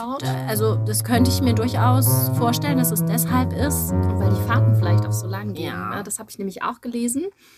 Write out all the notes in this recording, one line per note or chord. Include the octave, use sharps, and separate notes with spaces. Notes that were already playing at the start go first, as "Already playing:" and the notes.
C3
A2
F#2
G#2
A2
C3
D#3
E3
E3
F#2
E2
F#2
G#2
A2
G#2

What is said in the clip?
laut? also das könnte ich mir durchaus vorstellen, dass es deshalb ist. Und weil die Fahrten vielleicht auch so lang gehen. Ja. Ne? Das habe ich nämlich auch gelesen,